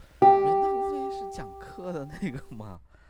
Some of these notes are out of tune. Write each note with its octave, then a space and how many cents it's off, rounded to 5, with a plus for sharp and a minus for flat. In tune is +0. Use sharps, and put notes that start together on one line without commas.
G4 +0